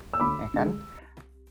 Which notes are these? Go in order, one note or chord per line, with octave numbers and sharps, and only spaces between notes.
E6
D2 B5 D6
D3 G#3